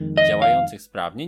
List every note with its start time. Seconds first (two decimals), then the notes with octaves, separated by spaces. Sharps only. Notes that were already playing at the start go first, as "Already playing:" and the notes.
Already playing: F2 D#3 G#3
0.17 D#5
0.42 F5